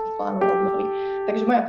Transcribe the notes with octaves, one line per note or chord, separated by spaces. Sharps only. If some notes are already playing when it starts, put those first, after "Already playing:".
Already playing: A4
G4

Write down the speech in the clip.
ich plánu obnovy. Takže moja